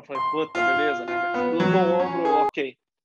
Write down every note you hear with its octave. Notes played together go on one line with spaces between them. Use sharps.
C6
F4
F4
B3
F#3
C#4
G#4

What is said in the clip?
Eu falei, puta, beleza, né? Mas deslocou o ombro, ok.